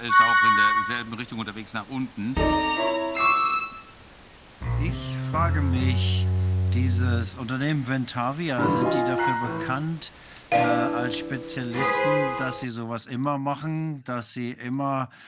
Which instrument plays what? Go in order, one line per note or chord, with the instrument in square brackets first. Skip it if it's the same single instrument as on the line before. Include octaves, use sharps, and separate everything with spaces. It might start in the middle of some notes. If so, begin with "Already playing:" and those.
[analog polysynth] C#6 F#6 A#6
[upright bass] C4 [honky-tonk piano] D#4 A4 D5 [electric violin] A#5
[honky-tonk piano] E4 C#5
[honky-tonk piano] C#6 D6 C7 [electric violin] E6
[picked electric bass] A#1
C3
F2
F#2
[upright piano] F1 G2 D3 E3
F4 D#5 G#5
A#5 F#6 C7
A2 E3
[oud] E3 D4 [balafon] D5 F5
[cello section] G#4 B4 C5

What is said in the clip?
ist auch in derselben Richtung unterwegs nach unten. Ich frage mich, dieses Unternehmen Ventavia, sind die dafür bekannt äh, als Spezialisten, dass sie sowas immer machen, dass sie immer